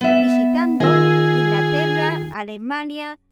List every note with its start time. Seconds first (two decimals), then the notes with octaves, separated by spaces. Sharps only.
0.01 B3 E5
0.80 D#3 F4 G#4 D#5 E6